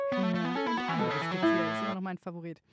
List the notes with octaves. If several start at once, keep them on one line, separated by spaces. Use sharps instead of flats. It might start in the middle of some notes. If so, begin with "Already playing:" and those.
Already playing: C#5
B3
A3
A3
B3
C#4 A4
E4
B3 F#4
E3
B2 A4
C#3
E3
F#3
A2 E4